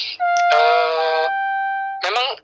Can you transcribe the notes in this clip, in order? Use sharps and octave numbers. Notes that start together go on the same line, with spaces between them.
F5
G5